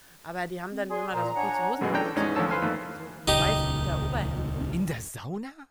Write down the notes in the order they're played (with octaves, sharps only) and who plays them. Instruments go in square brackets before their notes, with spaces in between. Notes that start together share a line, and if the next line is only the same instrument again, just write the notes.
[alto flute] C4
[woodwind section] G#4 [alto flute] D5 [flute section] C6
[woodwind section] A#2 [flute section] A#5
[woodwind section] D4 C#5 F#5 [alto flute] G#5
[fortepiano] F#2 B2 F#4 G#4 D#5
C#4 D4 A4 G5 A#5
D#2 G#2 G#3 C#4 D#5 A#5
D2 D3 F3 C#5 A5 E6
B4 C5 F5 G#5
F2 D#3 A3 A#3
[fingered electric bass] D#1 G#1 C#2 [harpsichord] D#4 G4